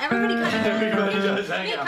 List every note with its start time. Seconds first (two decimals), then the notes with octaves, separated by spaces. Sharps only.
0.11 A#3
0.53 A3
0.93 G3
1.13 G3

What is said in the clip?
Everybody comes. Everybody does hang we out.